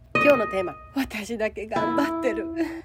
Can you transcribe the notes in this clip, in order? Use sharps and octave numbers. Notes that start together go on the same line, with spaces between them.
D#5
E4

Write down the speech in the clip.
今日のテーマ、私だけ頑張ってる。